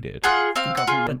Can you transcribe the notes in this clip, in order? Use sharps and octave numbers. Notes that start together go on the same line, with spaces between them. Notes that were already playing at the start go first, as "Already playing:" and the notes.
F4 G#4 F#5
C4 F5
F#5
F4 G#4